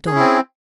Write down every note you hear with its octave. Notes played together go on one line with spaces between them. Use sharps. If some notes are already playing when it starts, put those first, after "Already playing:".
C4 C#4 E4 G#4